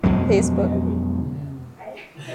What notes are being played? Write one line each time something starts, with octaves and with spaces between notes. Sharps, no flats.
F2 B2 F#3 G#3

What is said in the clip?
Facebook?